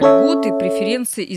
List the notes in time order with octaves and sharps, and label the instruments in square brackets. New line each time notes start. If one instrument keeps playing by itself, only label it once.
[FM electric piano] C#4 A4 C#5 E5